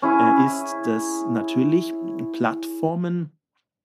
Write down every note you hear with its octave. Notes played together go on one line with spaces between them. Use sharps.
C#4 E4 G#4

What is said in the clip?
äh, ist, dass natürlich Plattformen